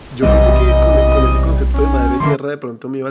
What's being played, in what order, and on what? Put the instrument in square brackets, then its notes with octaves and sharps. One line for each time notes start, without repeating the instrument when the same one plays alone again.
[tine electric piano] B1 B3 [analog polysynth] C3 E3 G3 [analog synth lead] D#5
[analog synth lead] C#4
[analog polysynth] D3 E3 A#3 [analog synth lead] C6